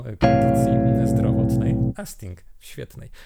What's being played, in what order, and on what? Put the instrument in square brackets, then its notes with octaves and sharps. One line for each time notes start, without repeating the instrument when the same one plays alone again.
[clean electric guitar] B1 A2 C3 E3 C#5 F5